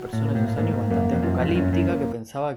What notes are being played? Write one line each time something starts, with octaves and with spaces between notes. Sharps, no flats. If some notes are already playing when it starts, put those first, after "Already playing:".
Already playing: F#4
A2
A#3
A2
A2
G#2 A#3
G#2
F#2 A#3
F2
F#2 F4
F2
G2
F#2 C#4
F#2
A#3